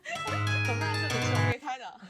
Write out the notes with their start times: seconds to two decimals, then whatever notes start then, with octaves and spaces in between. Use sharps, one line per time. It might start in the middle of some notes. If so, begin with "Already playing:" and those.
0.15 E5
0.27 G#2
0.47 G#5
0.65 A#4
0.81 G#4
0.94 A5
1.10 B2
1.22 G#2
1.35 E3